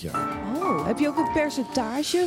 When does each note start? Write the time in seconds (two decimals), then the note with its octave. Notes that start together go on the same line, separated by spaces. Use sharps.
0.14 F1 E2 D3 A3 E6
0.61 D6
0.65 C#2 C#3 F3 C#6
1.17 A#1 A#2 A3 A#5
1.68 D3 G3 D4